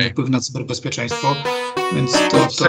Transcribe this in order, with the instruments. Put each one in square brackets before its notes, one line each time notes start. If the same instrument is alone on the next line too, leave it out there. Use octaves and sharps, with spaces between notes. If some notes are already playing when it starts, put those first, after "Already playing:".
[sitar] A#3
B3
F#4
F#3 D4 D#4
C4 D4 D#4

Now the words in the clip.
okay. wpływ na cyberbezpieczeństwo, więc to, to